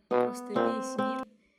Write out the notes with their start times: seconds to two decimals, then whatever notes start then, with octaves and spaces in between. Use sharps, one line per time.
0.11 B2 B3
0.55 A#2 C4
0.98 C4